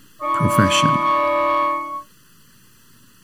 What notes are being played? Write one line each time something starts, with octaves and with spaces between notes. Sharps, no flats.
D4 E4 D5 D#5 C#6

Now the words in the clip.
profession.